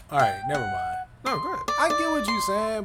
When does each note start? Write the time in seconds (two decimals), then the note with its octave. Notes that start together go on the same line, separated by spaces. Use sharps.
0.19 G5
0.55 F#5
1.26 C6
1.68 D5
1.90 D5
2.28 C6